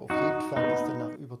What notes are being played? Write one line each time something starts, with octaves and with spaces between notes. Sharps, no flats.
D#4 F#4
B3 D#4